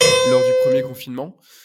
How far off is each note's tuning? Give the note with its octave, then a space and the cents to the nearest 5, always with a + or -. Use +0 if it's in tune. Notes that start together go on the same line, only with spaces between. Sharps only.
C5 -35